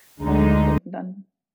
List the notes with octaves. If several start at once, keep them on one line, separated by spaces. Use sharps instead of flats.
D2 D3 G#3 D#4